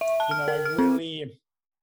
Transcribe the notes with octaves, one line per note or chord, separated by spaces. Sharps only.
E5
A5
F6
A#4
F6
C4